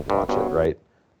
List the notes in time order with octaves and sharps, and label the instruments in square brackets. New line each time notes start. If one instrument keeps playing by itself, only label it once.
[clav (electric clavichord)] G2
[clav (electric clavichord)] G2 [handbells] B3 F#4 C#5 F#5